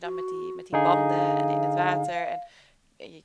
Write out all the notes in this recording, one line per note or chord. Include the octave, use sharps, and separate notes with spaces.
F#4
D3 D#4 G#4 F5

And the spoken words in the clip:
dan met die, met die banden en in het water. En je